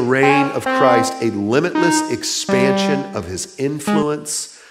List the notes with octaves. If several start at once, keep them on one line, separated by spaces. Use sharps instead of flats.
C4
C#4
C4
D#4
G3
G#3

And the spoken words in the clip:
reign of Christ a limitless expansion of his influence